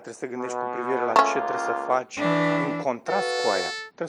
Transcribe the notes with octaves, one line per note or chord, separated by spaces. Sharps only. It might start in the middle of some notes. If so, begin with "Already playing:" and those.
B2
C#2 A3 A#3 C#4 F4
C#2 A2 E3 D4
F#4 A4 B4 F5